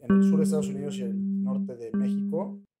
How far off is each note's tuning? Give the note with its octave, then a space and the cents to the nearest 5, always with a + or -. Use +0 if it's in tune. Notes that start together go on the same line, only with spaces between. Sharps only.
G3 +0
G3 +40